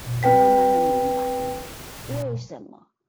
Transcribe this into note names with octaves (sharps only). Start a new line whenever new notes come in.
C4 B4 G5 B6